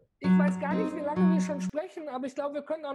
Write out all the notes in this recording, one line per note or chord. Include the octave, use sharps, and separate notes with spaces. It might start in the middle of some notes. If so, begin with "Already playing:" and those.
F#3
C4 D#4
F#3